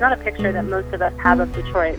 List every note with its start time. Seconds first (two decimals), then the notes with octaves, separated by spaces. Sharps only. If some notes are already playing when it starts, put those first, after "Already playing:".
Already playing: D3
0.39 B2 G#3
1.25 B3
1.54 B2